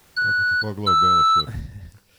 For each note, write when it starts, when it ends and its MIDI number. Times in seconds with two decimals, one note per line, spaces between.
0.17 0.61 90
0.86 1.39 88